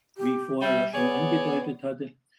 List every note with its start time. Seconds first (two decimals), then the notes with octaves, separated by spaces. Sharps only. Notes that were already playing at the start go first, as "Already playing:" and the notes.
0.17 G4
0.62 G3 E5
0.94 B3 G#4 C#5 D5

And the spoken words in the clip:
wie ich vorher ja schon angedeutet hatte,